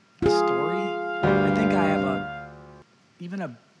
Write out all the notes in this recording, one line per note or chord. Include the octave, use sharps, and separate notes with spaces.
F4 G#4 F5
D2 G2 G3